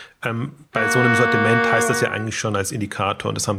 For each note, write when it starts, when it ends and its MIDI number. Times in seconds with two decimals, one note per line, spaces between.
0.76 2.12 58
0.76 2.28 66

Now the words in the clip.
Ähm, bei so einem Sortiment heißt das ja eigentlich schon als Indikator, und das haben